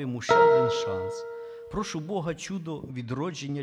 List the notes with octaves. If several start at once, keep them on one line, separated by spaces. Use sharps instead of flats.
A#4 E5